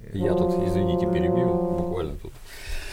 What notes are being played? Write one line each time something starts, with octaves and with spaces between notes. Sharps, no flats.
F3 F#3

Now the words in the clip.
Я тут, извините, да. перебью, буквально тут.